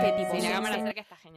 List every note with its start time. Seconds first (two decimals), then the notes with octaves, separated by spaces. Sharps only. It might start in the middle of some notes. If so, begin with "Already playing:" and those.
Already playing: F#3 D#5 F#5
0.37 A3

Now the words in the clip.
que tipo Sí, la se- cámara se- cerca está genial.